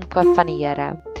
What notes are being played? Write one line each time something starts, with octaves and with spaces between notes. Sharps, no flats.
F4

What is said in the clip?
kom van die Here